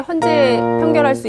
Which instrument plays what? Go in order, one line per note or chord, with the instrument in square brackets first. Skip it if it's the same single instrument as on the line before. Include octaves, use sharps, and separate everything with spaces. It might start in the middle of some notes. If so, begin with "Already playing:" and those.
[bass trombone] A#2 [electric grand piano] A#4 F5 A#5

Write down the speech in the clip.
헌재 판결할 수